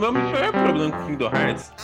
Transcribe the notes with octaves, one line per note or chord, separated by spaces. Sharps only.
B2
G3 C4
F2
C3 E3 G#3